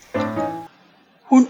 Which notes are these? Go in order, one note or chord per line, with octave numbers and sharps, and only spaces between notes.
A2 C4 D4
E3 C#4 D#4